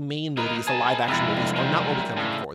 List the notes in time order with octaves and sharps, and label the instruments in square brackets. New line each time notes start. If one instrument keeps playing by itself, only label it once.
[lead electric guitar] A#3 D#5 [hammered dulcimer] D#4 A#4 B4
[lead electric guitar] G#4 A5 [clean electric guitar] G#5
[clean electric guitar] F2 G#2 C3 [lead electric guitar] G#3 B3 [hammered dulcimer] E4 A#4
[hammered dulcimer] D3
[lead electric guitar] F#3 G#3 [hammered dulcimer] A#4 C5 G5
[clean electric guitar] A2 [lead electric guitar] C#3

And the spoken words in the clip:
main movies, the live action movies, are not what we come here for.